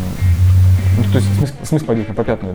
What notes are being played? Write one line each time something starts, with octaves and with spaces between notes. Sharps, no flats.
F#2
E2
F#2
F#2
G2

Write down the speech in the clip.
ну, то есть смысл, смысл пойдут на попятную.